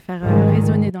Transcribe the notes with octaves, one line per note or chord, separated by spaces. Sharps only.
C#2 G#2 D#3 G3 G#3